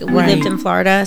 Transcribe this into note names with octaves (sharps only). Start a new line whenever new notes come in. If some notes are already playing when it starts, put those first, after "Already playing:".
B3
C#4
D#4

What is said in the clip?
We Right. lived in Florida.